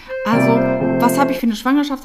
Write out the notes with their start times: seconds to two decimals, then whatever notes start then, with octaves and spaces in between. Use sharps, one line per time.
0.09 C5
0.32 C3 G3 A#3 F4 D5
0.57 C5
0.80 C3 F3 A3 C4 C5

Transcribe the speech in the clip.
Also was habe ich für eine Schwangerschaft?